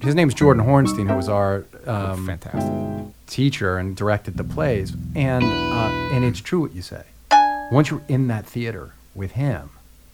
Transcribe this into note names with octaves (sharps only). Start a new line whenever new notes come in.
D#4
E2 D3 F#3 B4 B6
B1 G3 D#4 C#6 E6
A3 C4 G4 A#4 E5 G5
G1 B2 G#3 D#4 E5 G5
B1 E2
B2 D4 E4 B4
D4 G#5